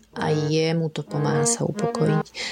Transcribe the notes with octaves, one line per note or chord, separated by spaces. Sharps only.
G#2 D#3
G#2 D#3 G#3
A#3
G#3
A#3
A#3
D#3 G#3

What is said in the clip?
a jemu to pomáha sa upokojiť.